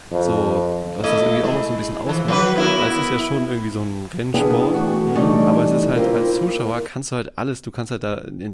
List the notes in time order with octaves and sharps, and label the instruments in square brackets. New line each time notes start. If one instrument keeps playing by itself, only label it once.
[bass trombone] F2
[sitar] A3 E4 D#5
G#3
E3 F3
F#3 F#4 B4
B3 E4 A#4
[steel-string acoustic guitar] B3 C4 D4 E4 G#4 F5
E3 A3 F#4
C#3 E3 G3 A3 D4 D#4
A#3 C4 E4 F4 A#4